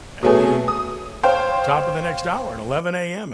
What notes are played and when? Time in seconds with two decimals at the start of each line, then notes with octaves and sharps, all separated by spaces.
0.23 B2 F#3 A3 B3 G#4
0.68 D#6
1.23 C5 C#5 F5 G5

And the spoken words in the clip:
at the top of the next hour at 11 a.m.